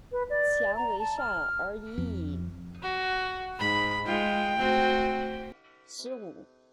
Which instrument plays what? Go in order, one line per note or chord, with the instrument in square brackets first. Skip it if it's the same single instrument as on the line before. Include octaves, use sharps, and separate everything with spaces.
[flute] B4
D5
A#5
A5
F6
[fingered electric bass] F2
[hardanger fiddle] F#4
[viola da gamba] G#2 [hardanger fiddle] B5
[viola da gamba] G#3 F4 [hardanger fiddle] G5
[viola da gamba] A3 C4 F#4